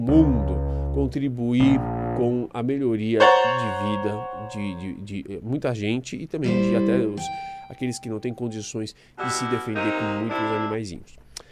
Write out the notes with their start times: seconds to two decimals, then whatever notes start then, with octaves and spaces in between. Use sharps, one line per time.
0.09 C#2
1.60 A#1
3.20 C5 C#5 F#5 A#5 A6
6.44 G3 E4 C5
7.17 G5
9.18 B2 G3 E4 G4 F#5
9.75 C3 A#3 D#4
10.30 C3 D4 E4